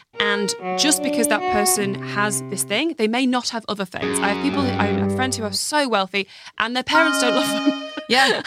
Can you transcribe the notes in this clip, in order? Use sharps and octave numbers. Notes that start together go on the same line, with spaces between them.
A#4
F#3
D4
F#4
C3
F#2 G#4
G2 G3
C#4 D#5 C6 F6